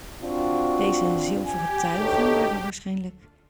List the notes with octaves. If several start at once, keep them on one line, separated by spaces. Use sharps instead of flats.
C4 D4 F4 F#4
G4 G#5
D2 D#4 A4 C#5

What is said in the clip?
Deze zilveren tuigen waren waarschijnlijk